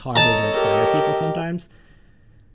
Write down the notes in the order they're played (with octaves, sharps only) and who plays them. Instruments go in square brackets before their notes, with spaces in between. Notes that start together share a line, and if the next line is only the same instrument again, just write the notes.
[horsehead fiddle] A4 C#5 [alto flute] D#5 [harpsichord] A5 A#5
[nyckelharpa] G4 A#4